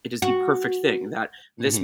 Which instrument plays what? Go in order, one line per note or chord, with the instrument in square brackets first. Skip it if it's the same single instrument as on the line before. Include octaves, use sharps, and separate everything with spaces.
[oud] F#4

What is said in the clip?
It is the perfect thing that this Mhm.